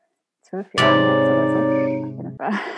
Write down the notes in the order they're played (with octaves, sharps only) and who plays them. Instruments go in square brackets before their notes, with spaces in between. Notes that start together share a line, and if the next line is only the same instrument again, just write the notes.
[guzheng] G#2 C3 [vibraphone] C4 G4 C#5 [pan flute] D#4 [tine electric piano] D5